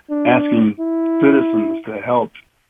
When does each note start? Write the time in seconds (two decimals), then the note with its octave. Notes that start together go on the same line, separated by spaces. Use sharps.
0.10 D4
0.80 E4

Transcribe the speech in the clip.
asking citizens to help